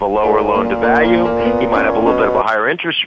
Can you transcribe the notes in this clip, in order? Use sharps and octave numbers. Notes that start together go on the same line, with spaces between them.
A#2 A3
A2
A#3
A#2
A#3
A#3
A#3
A#3
B3
C#4
B2 C#4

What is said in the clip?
a lower loan to value, he might have a little bit of a higher interest